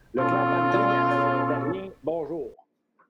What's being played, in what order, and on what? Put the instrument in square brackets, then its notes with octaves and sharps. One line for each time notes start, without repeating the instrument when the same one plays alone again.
[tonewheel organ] B2 C#4 A4 [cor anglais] F4